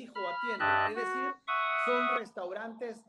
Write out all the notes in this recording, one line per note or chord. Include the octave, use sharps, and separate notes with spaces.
B5 F6
G2 G4 D#5 E5 A5 F#6
F#4
E5 F#5 C#6 D#6